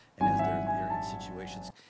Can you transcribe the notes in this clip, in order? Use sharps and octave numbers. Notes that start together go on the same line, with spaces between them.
G#1 F#2 E3 G#5
E5
F#5
G#5
A5